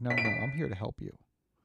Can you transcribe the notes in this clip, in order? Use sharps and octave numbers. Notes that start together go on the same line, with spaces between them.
B6
D7
B6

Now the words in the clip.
no no no i'm here to help you.